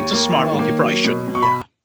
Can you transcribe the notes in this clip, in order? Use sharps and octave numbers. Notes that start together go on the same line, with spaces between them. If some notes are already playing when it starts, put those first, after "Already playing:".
Already playing: D#2 C#5 C#6
A#3
D#3
A#3
F#3
B2
B2
C#6
B5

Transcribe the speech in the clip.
It's a smart Oh. move. You probably shouldn't. Yeah.